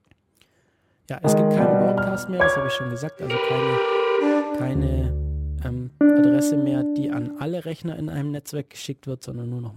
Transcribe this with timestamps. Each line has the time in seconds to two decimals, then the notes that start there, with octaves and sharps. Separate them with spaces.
1.24 D#3 G#3
1.58 B2 G3
1.98 F6
2.40 C#5 D6 G#6
3.18 G4
3.31 A#4 B4
4.20 D4
4.75 D2
6.01 D4